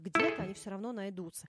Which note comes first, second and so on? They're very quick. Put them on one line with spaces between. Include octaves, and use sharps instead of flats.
E4 A4 E5 G#4